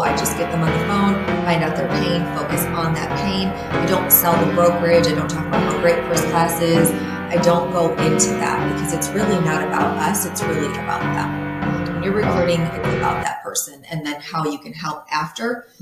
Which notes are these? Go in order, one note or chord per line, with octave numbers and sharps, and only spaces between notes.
E1 D#2 C#3 E3 A3
E2 B2 F#3 A3
B1 A#2 F3
D#2 D3 G3 A#3
F1 E2 C3 F3
F1 D#2 C#3
E2 B2 G#3 C#4 E4
F#2 D3 G3 C4 D#4
F#1 F2 D3
A1 A2 F#3 A3 C4
E2 C3 F3 A#3 D#4
F#2 D#3 G3 B3 D4
D2 C#3 F#3
C#2 B2 F#3 A#3 D#4
D#2 D3 G3
D#2 C#3 F#3
F#2 D#3 G#3
E2 B2 G#3
A1 G2 D3
F#1 F2 D3
B1 B2 G3 C4
F#1 E2 B2 G3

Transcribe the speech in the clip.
I just get them on the phone, find out their pain, focus on that pain. I don't sell the brokerage. I don't talk about how great first class is. I don't go into that because it's really not about us, it's really about them. When you're recruiting, wow. it's about that person and then how you can help after.